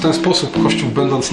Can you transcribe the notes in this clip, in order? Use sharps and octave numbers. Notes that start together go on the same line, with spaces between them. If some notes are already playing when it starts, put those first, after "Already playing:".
Already playing: F#3 C4
E4
E3 A3 D4 E4
F#4